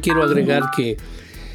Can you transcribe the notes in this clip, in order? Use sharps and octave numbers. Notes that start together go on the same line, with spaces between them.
A#5 C6 D6 G6 G#6
E4 E6 F6
F3 F#3 G#3 B3
B3 F4
G5 D6 E6 F#6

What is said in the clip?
quiero agregar que,